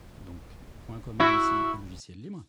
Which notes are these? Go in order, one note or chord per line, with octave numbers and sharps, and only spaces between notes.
E4 F#4